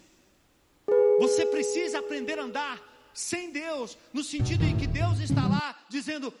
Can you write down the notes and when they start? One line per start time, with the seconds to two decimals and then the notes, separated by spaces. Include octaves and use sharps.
0.88 G#4 B4
4.39 G2 B2
4.60 A#1 F#2 A2 D#3
4.78 D#1
5.00 G#2
5.30 A2 C#3 F#3 C#4
5.43 E3 G3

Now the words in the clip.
você precisa aprender a andar sem Deus, no sentido de que Deus está lá dizendo: